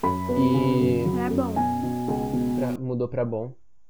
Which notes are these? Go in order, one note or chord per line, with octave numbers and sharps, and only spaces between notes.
F#2 B5
B3
C#3
F#2
F#3
F#2
B2 G#5
B2
C#2
B2